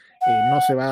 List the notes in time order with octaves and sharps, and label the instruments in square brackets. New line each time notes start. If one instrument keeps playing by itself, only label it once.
[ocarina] F#5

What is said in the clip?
eh, no se va